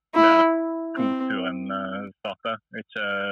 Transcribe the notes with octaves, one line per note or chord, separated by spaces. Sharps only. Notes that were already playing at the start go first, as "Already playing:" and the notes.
E4
C4